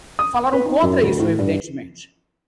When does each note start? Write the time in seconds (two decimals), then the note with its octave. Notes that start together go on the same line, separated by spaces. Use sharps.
0.19 D#6
0.53 B4
0.65 D#4
0.82 F#2
1.03 D2
1.19 A2
1.39 G2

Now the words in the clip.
e falaram contra isso, evidentemente.